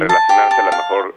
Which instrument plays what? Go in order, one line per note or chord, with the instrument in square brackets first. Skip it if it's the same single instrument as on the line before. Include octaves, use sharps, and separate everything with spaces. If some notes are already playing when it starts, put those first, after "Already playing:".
[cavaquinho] A5
G4
A5
F5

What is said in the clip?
relacionarse a lo mejor